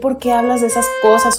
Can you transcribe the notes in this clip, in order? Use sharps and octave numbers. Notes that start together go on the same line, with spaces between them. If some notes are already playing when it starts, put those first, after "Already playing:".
C#5
C5